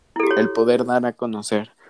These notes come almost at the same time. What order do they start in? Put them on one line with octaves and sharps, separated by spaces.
E4 A4 G4 F#4 C#5